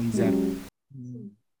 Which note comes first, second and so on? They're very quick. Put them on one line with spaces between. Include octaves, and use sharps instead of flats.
G#3 G4 F#3 C#4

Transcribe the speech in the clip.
Lizar. Hmm.